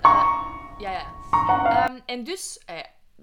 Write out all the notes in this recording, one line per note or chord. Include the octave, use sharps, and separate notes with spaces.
A#5 C#6
A#5 C#6
F#5 A#5
F5